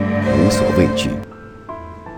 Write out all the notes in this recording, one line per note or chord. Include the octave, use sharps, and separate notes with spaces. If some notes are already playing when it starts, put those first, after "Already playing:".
Already playing: G2 D3 A3
C5